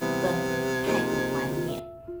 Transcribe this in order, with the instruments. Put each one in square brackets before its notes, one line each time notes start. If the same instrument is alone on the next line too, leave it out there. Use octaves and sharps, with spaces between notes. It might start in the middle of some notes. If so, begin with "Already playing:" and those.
Already playing: [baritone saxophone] C3 [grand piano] E3 G3 B3 E4
[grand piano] F3 A#3 D#4 G#4 C5